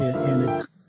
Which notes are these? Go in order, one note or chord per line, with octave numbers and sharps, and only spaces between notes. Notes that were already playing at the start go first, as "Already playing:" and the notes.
Already playing: E5
G2 D3 F3 A#3
G5